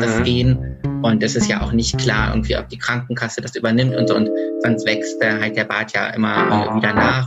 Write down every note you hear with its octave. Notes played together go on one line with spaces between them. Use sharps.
F2
C2
C#3
G#3
C2
C3
B1
D4 E4 A4 C5 D#5
F3 G3 A3 C4 F#4 G4
G#2
A2
A3
F2 A#2 D3 B3 C#4 D4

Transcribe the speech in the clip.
das gehen. Und es ist ja auch nicht klar, irgendwie, ob die Krankenkasse das übernimmt und so. Und sonst wächst der halt der Bart ja immer äh, wieder nach.